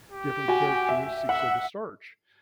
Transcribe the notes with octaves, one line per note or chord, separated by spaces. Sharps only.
G4
F#4 G#5
E5
E5 F#5